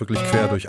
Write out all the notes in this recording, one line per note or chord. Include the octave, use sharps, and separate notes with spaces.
F#3
C#4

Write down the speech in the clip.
wirklich quer durch